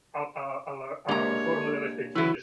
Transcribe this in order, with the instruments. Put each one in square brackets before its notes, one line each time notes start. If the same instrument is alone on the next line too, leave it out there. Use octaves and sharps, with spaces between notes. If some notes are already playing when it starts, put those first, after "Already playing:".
[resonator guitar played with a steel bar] G#3 A#5 [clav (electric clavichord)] A#3 D4 G4 [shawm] C#5
[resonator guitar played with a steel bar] E3 F#3 [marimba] E4 [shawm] B4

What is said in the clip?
a, a, a, la, a la reforma de les pensions de